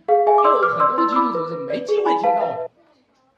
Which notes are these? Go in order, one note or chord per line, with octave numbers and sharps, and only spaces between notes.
G#4 F5
G#4 E5 G#5
D6
D5 C6 E6
B4 D6 F6
D5 C6 E6
E4 C6 E6
E6
E4 B5 D6
B4
B4
D5
G#4
E4 G#5 B5
B4 F5 A5
B4 E5